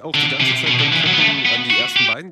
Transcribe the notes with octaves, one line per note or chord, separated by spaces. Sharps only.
D3
C3
B2
D3
E3
F#3
B3
A3
B3
F#4
G4